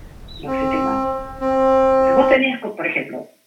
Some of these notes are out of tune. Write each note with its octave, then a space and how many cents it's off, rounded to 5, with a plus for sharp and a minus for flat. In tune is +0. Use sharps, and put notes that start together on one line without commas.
C4 +25
C4 +20